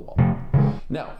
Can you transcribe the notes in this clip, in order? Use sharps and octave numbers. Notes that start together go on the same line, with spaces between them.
F2 C3 F3 A3
C#3 E3 G#3